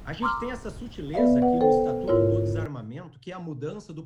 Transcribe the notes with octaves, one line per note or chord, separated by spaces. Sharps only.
A#5 C6 D6 E6 F6
B3 B4 D5 E5 F5
B4 F#5
A4 C5 G5
G#2 E4 F4 A#4 C#5